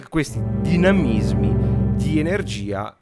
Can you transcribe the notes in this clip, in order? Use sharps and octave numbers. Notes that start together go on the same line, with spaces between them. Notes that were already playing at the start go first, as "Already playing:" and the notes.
C2 F#2 A2 G3